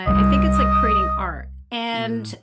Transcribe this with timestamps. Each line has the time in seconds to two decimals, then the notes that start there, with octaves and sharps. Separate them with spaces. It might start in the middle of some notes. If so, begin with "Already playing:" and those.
0.07 C2 G3 D#5